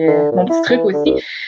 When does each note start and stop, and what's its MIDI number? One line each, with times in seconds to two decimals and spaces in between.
0.08 0.31 50
0.32 0.44 46
0.50 0.62 64
0.69 0.86 52
0.93 1.04 50
1.05 1.18 36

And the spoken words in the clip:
euh, mon petit truc aussi.